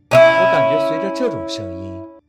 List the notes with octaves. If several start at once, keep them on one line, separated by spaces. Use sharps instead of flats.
C#4 D#4 E4